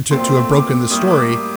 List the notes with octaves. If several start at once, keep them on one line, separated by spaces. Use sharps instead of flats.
A#2 A3 C4 C6
D6
A2 G3 A#3 D#6
D6